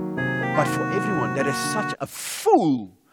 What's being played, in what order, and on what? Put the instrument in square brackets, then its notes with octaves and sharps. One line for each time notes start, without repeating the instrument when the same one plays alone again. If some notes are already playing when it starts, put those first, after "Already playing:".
Already playing: [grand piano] D#3 F#3 A#3
[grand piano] C3 [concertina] G#4
[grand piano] A#3 [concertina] G4
[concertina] F4
[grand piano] D#3 [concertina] F#4
[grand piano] F#3
C3
[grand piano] A#3 [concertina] F#4
[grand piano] D3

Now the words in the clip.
but for everyone that is such a fool